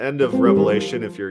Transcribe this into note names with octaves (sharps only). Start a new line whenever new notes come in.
F3
C4
G3
D#3
F3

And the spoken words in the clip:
end of Revelation, if you're